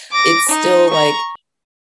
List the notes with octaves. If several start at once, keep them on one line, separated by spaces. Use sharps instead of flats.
D6 A#6
D#4
A#5 C#6